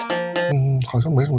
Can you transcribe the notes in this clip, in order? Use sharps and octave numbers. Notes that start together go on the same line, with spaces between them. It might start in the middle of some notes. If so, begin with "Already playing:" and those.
Already playing: A#3
F3
F3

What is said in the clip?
嗯，好像没什么。